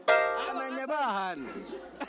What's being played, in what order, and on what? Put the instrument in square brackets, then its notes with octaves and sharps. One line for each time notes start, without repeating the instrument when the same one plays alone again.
[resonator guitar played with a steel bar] G4 A#4 C5 D#5 F5 A5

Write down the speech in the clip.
Kan nanya katun? bahan.